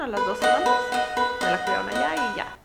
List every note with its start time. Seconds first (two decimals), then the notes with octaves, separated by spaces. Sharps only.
0.17 B4
0.42 D#5 F#5
0.66 B4
0.92 D#5 F#5
1.17 B4
1.41 D#5 F#5
1.67 B4
1.92 D#5 F#5
2.17 B4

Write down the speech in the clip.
a las dos semanas, me la cuidaron allá y ya.